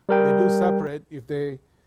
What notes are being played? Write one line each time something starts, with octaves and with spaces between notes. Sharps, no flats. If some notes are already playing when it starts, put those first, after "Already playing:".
G3 A#4 G5